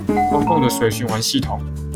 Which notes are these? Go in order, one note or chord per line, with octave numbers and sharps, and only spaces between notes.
G#3
F#5
G#3
A#5
A#3
C#4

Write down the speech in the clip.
公共的水循环系统，